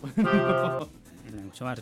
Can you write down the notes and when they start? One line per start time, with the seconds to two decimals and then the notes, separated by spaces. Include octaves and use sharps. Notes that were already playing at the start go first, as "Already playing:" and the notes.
0.23 C3 F3 G4